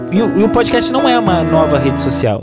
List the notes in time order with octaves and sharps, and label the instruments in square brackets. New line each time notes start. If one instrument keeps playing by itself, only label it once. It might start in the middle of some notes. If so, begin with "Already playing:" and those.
Already playing: [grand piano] B2 E4
C#4
E4
E4
E4
E2
D4
C#3